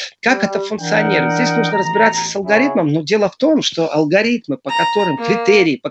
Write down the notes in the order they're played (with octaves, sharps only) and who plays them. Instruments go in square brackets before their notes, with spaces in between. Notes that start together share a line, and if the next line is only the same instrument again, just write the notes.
[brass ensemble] G3
E3 D4 A#4 D#5 F#5 G5
A1 B2 D#5 A#5
C#3 C#4 D#4 E4 F#4 G#4
[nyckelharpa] A#5
A#3